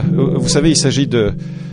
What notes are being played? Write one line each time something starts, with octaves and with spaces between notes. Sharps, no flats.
C#3 E3 F#3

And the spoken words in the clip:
vous savez, il s'agit de,